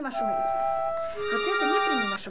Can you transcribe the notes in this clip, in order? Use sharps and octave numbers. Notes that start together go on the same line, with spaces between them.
E5 G5
G#4 D6 F6 A#6
G5